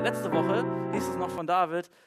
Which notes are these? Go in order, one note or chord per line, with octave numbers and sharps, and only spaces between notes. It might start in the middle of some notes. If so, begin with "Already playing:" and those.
Already playing: B2 A3 D4
C3 F#3 C4 E4
F#2 F#3 C4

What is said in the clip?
Letzte Woche hieß es noch von David,